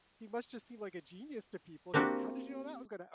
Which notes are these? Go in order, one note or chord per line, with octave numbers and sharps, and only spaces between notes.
A#3 C4 D4 F#4 G4